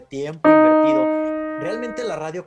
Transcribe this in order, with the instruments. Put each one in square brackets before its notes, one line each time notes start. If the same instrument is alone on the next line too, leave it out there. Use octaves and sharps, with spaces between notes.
[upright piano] D#4